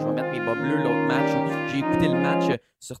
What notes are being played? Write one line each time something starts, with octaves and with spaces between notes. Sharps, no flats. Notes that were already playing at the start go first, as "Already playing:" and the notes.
Already playing: D#3 G#3 C4
F4
D#3 A#3 C#4
F4
G3 G4
F4
F3 G#3 C#4 D#4
F4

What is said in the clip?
je vais mettre mes bas bleus l'autre match, ou j'ai écouté le match euh, sur